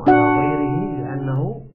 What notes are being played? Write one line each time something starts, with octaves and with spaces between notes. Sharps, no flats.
D4 F#4 F#5